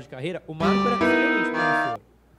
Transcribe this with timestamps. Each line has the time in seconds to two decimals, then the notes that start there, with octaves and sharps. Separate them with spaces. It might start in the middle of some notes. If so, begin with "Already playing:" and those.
0.60 D2 G3 G4 D5 G#5
1.01 B3 D#4 E4 A#4 B4
1.54 D#3 D5 F5